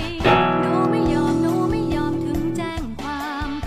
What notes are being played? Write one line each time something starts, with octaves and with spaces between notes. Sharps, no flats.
B2 E3 F#3